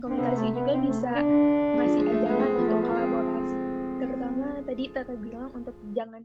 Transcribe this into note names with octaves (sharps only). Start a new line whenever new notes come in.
D3 C4
C3 B3
A3
B3
C4
A3
B3
D4
D3
G#3
F3
G#3
A3
G#3 B3
G#3 C4
F3 B3
A3
F3
B3
F3
G#3 C4